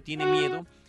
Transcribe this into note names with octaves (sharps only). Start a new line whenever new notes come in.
F#4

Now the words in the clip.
tiene miedo,